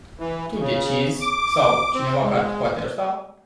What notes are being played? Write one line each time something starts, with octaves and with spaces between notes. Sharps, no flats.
E3
C#3
D6
C4
G#3